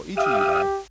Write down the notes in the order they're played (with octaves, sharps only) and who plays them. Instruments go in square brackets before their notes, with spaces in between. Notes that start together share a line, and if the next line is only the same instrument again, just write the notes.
[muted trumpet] G4 [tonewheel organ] E5 F5 D#6